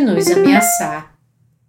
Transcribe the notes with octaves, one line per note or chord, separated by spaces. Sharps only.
G4
F4
G4
C#4
F5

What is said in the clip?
nos ameaçar.